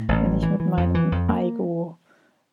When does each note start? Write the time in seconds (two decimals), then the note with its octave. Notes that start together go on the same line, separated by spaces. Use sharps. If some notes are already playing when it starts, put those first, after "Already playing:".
Already playing: A2
0.09 A1
0.26 E3
0.43 E3
0.60 E3
0.77 F2
0.95 E3
1.12 F2
1.29 A#3